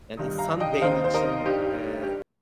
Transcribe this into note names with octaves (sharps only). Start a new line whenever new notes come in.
G1 G2 D#3 G3 D#4
F5 A#5
D#5 G5
D#2 D#3 C4 D#4 C5 F5
C5
A#4 D#5
G2 G3 D#4 G4
G4
G4